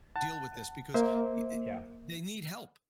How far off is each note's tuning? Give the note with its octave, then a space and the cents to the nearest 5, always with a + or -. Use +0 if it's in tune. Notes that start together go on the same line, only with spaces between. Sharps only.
F#5 +15 A5 +20
A#3 +0 C5 +0 E5 -40